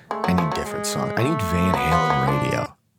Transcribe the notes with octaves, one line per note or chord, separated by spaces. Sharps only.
G#3 A3
F#3
F3
F#3
G#3
A3
F#3 B3
F3
F#3
F3 D4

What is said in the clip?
I need different songs. I need Van Halen radio.